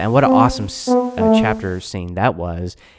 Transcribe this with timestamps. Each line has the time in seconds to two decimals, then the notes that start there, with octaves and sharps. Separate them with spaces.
0.26 C4
0.88 B3
1.19 A3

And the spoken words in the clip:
And what an awesome uh, chapter scene that was